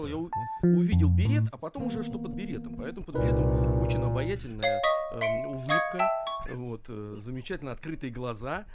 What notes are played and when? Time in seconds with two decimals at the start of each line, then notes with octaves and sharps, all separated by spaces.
0.33 A5
0.63 F3
0.92 F2
1.25 A2
1.79 D#3 A#3 B3
3.14 C2 A#2 D#4 A#4 B4
4.63 C#5 F5 C7
4.83 D#5 C#6 D#6 B6
5.21 E5 C6 C#7 D7
5.69 D#5 F5 C#6 D#6 G#6 C#7
5.99 E5 G5 A5 E6
6.27 C#6